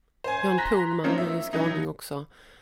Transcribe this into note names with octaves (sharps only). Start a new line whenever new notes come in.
C5 G#5
A#5 C6 F#6 A#6 B6
F3 F#3 A3 A#3 C4 D#4
E5
E3 F#3 D#4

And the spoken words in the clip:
John Pohlman är ju skåning också.